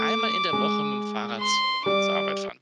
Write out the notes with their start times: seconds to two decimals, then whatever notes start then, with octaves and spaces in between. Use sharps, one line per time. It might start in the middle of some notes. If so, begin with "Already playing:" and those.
Already playing: A3 D6
0.53 G#3
1.41 C6
1.85 G3 D6